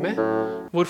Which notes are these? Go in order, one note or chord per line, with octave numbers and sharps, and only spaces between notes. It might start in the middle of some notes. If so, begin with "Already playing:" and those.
Already playing: F#3 C#4 F#4 A4
A2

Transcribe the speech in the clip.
mi. Hvor